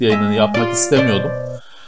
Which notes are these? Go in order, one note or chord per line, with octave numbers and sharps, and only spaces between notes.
G#3 E5
F4 D5
B2 C5 D5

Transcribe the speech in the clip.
yayınını yapmak istemiyordum.